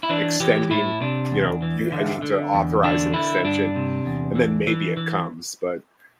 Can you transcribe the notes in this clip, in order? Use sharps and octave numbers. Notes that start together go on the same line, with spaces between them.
E4
E3 D4
E3 G4
A2 E4
C3 D4
E2
E3
D3
D3
E2
D3 D4
D3 E4
G2 D4
C3
E2
E3
E3
E3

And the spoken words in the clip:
extending. You know, you, I need to authorize an extension, and then maybe it comes, but